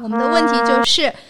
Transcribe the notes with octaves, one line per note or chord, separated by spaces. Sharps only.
A#3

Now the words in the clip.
我们的问题就是，